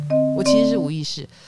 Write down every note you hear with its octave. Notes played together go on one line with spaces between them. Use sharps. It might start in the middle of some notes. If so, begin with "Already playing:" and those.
Already playing: D3
C4 D#5
C4 D5